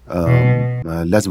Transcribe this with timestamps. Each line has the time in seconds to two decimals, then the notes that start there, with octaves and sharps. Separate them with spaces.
0.26 B2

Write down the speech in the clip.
لازم